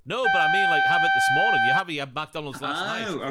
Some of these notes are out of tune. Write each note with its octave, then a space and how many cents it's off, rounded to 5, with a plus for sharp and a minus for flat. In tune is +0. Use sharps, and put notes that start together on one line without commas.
G5 -15